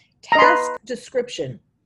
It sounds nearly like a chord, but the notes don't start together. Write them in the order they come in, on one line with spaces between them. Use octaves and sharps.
A#5 D#5 C6 B4